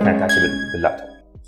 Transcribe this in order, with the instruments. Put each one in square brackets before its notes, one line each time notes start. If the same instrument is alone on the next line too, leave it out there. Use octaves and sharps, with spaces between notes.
[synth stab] G#3 C#4
[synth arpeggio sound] G#6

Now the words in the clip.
كانت عايشة بال- باللابتوب.